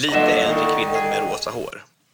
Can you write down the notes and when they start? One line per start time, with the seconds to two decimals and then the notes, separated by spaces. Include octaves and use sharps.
0.12 G2 D3 F#3 A#3 F4 D#5 E5
0.45 A2 D3 D#3
0.95 G#4